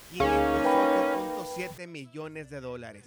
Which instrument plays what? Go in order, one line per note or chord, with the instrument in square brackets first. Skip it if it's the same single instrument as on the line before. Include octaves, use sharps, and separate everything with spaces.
[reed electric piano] D2 G#4 F5 [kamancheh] A#3 D#4 [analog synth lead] C#4
[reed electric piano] B4 G5 B5